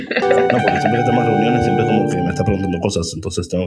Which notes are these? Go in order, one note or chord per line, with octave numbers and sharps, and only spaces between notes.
F2 A#2 G4 B4 F#5
D3 G5
A#2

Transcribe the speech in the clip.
no, porque siempre que tenemos reuniones, siempre como que me está preguntando cosas, entonces tengo